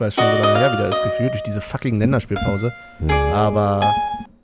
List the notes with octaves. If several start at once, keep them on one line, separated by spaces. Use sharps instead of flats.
F#4 D5 D#5
D#5
F5
D#5
F5
G#4 D5
G#5